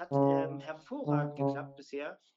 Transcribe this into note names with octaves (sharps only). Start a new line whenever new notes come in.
C#3
D3
C#3